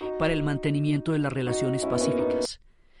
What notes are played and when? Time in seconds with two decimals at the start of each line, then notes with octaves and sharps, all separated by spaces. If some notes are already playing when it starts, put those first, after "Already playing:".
0.01 D#4 F#4
1.46 D#4 F#4
1.82 C#4 E4
1.91 B3
2.00 A#3 C#4
2.19 B3 D#4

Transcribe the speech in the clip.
para el mantenimiento de las relaciones pacíficas.